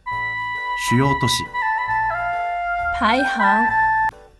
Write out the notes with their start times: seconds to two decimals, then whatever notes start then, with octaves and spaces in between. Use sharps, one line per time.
0.07 B5
1.54 B5
1.62 A5
1.78 B5
1.88 A5
2.11 E5
2.14 F5
3.18 G5
3.40 B5
3.44 A5
3.70 A5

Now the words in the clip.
主要都市。排行，